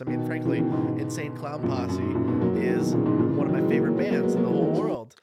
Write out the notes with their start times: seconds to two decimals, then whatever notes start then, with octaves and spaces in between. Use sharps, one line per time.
0.07 B2 D#3
0.45 C#3 E3
0.59 B2 D#3
0.72 G#2 B2
1.58 B2
1.63 F#2 A#2
1.76 F#2
1.89 F#2
2.02 G#2
2.15 F#2 A#2
2.28 G#2 B2
2.41 F#3 A#3
2.54 E3 G#3
2.67 D#3 F#3
2.80 B2 D#3
2.93 A#2 C#3
3.06 G#2 B2
3.19 A#2 C#3
3.29 C#3 E3
3.38 D#3 F#3
3.49 D#3 F#3
3.58 E3 G#3
3.71 F#3 A#3
3.85 F#3 A#3
3.97 G#3 B3
4.10 F#3 A#3
4.23 G#3 B3
4.37 F#3 A#3
4.50 E3 G#3
4.62 D#3 F#3